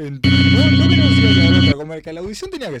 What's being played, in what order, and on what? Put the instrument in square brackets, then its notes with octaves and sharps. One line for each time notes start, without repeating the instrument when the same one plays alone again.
[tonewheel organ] F#2 B2 F#3 C4 C#4